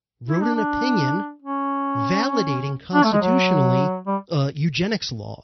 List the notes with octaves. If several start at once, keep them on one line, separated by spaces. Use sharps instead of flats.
E4
D4
D4
C#4
D4
A3
G#3
F#3
G3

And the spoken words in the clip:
wrote an opinion validating constitutionally uh, eugenics law.